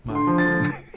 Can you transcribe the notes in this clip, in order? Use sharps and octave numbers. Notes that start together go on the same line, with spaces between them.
D3
C6
F3
A6
D3